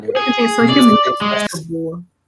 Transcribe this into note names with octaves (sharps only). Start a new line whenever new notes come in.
G#4
D5
G#3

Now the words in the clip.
Segundas Intenções tem muita coisa boa.